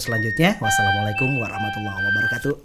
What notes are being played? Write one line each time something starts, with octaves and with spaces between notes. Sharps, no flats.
A#6
G5
E7
G5
G6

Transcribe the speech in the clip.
selanjutnya. Wassalamualaikum warahmatullahi wabarakatuh.